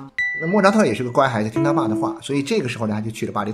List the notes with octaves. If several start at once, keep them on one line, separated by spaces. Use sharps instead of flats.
B6
E4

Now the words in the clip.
那莫扎特也是个乖孩子，听他爸的话，所以这个时候呢，他就去了巴黎。